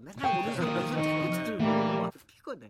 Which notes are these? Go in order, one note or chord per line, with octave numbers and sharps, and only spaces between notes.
G#4 C#5 G5
D#3 F3 A#3 D#6
D#4 D#5 C#6
A#2 E3 G3 A3 A#3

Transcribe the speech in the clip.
맨날 오른손 왼손 자꾸 네. 들고 피곤해.